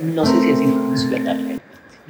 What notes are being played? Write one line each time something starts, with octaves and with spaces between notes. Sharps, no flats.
A3 C4 A#4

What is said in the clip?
No sé si así funciona realmente.